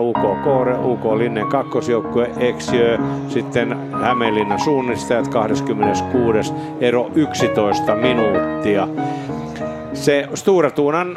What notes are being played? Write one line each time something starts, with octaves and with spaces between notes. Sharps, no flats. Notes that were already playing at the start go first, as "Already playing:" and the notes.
C#2 A#5
C#3
C#2
C#3
D#3 C#6
D#3
D#2
D#2
C#2
C#3
C#3
C#3
C#2 D#6
C#6
C#3 A#5
A#5
G#5
C#2 A#5
C#2
C#3
C#3
F#2 G#5
C#3
D#3
D#3
F#2
F#5
D#3 C#5
F#5
D#3 G#5
D#5
D#2 D#5
C#5
D#3 D#5
D#3
C#3 F#5
D#2
D#2 D#5
C#3